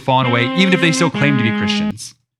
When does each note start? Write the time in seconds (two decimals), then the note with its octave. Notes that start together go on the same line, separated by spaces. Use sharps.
0.24 C4
1.15 G#3